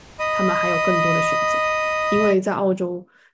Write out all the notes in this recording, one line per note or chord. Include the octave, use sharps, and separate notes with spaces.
D#5 B5 D#6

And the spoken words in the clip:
他们还有更多的选择。因为在澳洲，